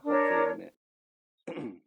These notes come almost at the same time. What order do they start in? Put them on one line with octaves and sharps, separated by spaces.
D4 A#4 C#5